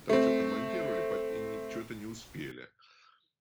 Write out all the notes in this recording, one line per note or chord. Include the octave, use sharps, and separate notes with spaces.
A3 C4